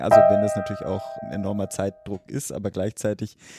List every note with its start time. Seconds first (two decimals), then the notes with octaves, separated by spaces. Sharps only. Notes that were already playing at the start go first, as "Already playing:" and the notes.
0.11 D#5 E5 G5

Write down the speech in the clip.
Also wenn das natürlich auch ein enormer Zeitdruck ist, aber gleichzeitig,